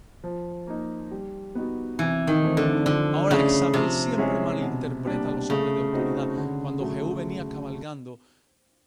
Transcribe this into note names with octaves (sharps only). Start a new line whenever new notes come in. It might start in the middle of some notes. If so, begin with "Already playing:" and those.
F3
A#3 D#4
G3
B3 D#4 F#4
C3 E3
D#3
E3 A3 C4
D3
D3 F3
C#3 A3 C#4 E4
C3 F3
G#3 C#4 E4 G#4
B2
G3 A#3 D4
C#3 A3
C4 D#4 F#4
D3
F#3 A3